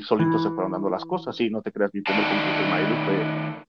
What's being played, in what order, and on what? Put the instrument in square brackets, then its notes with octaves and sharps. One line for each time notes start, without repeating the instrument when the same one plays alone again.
[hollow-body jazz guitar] E3
[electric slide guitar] D#3 A3 B4 D5 F5 A5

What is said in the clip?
solito se fueron dando las cosas. Sí, no te creas, mi primer concurso en Maedu fue,